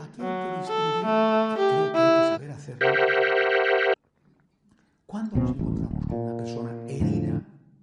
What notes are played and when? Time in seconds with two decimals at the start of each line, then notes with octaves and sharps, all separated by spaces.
0.21 F#3
0.67 A4
1.06 A3
1.59 G4
1.95 E4
2.81 G4 A#4 C5 E5 F#5
5.35 D1 B2 C4
5.59 D#1 A1
5.91 D1
6.11 A#2
7.00 F2 A2 D3 F3